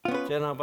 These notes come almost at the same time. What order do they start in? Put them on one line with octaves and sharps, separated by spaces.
F4 B3 C#4 B4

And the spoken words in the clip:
Cenab-ı